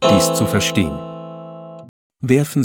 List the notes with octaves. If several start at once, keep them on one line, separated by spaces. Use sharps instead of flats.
E3 A3 C4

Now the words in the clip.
dies zu verstehen. Werfen